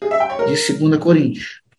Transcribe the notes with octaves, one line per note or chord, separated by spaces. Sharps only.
G#4
E5
G5
C#5
A#4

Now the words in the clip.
de 2 Coríntios.